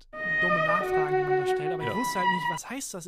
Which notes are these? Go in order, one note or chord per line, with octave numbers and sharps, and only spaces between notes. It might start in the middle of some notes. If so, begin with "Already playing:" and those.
D#5
F#4
B5